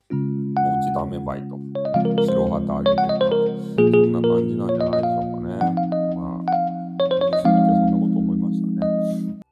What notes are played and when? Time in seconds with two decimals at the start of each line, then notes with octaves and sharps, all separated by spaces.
0.10 C#3 G#3 C#4 F4
0.57 F#5
1.75 C#5
1.85 D#5
1.94 C#3 F3 G#3 C4 F4 F5
2.05 A#4
2.18 A#4
2.29 C5
2.86 C#5
2.98 F#5
3.09 D#5
3.21 C5
3.32 A#4
3.78 A#2 F3 A#3 F4 G#4
3.94 G#4
4.24 A#4
4.69 C#5
4.80 D#5
4.93 D#5
5.03 F5
5.61 F3 C4 D#4 F#5
5.77 F5
5.92 D#5
6.48 F#5
6.52 F5
7.00 C#5
7.11 C5
7.21 C#5
7.33 D#5
7.45 F3 G#3 C4 D#4 F5
8.82 D#5